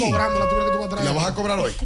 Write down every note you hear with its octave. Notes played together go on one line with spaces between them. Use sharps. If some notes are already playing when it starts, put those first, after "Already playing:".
C#5